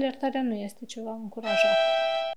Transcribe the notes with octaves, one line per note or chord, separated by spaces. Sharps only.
E5 G5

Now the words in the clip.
iertarea nu este ceva încurajat.